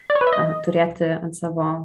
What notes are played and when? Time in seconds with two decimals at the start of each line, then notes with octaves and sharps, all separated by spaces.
0.10 D5
0.15 C#5
0.21 B4
0.27 E5
0.33 D#5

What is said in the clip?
turėti ant savo